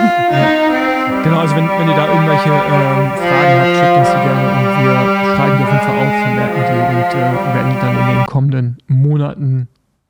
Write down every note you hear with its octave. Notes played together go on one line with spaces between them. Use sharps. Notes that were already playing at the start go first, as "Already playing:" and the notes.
Already playing: F4
D#4
C4
G3
F3
F3
G3
G#3
F3
G3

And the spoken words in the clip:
ja. Genau, also wenn, wenn ihr da irgendwelche ähm, Fragen habt, schickt uns die gerne und wir schreiben die auf jeden Fall auf, vermerken die und äh, werden die dann in den kommenden Monaten